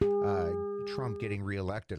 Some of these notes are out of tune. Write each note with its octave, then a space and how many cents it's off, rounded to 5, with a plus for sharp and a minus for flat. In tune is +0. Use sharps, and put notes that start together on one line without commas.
G#4 -45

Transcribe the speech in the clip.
uh, Trump getting reelected.